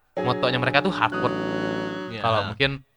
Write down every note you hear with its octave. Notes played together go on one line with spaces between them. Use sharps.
F#3 D4 G#4 G#5
A1 F#3 D#6 F#6